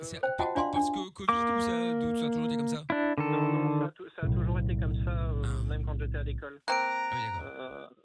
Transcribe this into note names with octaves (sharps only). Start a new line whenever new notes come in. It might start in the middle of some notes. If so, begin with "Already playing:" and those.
C5 G5
F4 F#4 D#5 F#5 G5 A5
D4 F4 D5 F5 C6
D4
A#3 D6
D4 E4
D3 D#3 A4
B1 A2 C#3
A#3 C4 A#5 F#6 D7